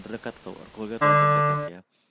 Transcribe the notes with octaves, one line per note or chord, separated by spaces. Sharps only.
D3